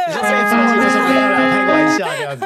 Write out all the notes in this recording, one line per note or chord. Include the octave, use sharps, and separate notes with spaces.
G#3 G#4
A#3
C4
C4
C4
D#4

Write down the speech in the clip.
你说被发现就说没有啦，我开个玩笑这样子。